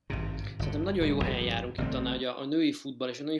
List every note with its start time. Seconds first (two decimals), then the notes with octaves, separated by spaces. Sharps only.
0.10 G#1 G2 C3
0.59 G1 D3
1.01 D1 G3
1.24 G1 F2
1.78 A1 D3 C4